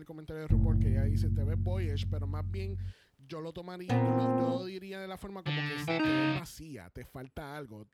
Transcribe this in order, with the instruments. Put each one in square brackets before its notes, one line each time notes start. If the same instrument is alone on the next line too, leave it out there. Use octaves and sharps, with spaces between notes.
[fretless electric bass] F#1 A2
[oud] A#2 B3 [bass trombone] C4
[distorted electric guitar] D3
[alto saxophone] E3 [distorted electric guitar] E5 G5
[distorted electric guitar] C#3 A#5 [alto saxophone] D#4